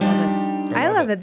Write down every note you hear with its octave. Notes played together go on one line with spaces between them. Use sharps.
F3 G3 D4 D#4 G4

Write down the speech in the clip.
I love it. I love it.